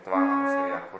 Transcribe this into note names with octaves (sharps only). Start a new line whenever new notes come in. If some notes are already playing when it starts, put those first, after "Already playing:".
C#4